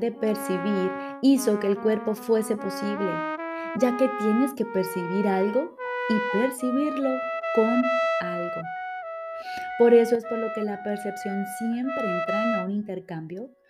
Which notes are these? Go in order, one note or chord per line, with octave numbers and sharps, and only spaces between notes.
C#4
G#3
A#3
B3
C#4
D#4
E4
G#4
A#4
B4
D#5
E5
E5
E5
E5
F#5
E5
F#5
E5
F#5
E5
E5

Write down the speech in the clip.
de percibir hizo que el cuerpo fuese posible, ya que tienes que percibir algo y percibirlo con algo. Por eso es por lo que la percepción siempre entraña un intercambio